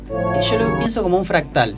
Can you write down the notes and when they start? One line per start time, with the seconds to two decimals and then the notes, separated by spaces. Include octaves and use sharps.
0.09 A2 F3 C#5
0.53 D#2 C#3 F#3 C#5